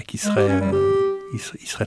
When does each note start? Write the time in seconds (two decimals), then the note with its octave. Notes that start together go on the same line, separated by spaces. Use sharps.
0.25 G#3
0.37 G4
0.49 C#4
0.61 G3
0.73 G4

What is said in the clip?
qu'il serait, euh, il serait,